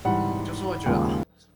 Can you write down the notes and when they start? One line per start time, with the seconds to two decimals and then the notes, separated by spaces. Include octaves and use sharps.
0.05 G#2 E3 G3 F#5
0.86 D#2 C#3 F3 G#3